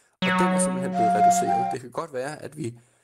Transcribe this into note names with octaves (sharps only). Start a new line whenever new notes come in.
F#3
F5
G5